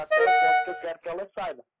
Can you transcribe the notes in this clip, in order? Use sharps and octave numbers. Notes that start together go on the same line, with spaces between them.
D#5
A#4
F#5